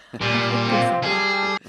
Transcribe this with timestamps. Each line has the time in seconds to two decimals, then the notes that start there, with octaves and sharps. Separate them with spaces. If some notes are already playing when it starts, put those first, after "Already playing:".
0.22 A#2 G3 G#5
0.68 C3 C4 F4
1.03 G3 G#4 A4